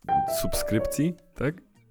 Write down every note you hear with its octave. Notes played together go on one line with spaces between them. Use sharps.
G5
E5
D5
C#5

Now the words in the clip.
subskrypcji, tak?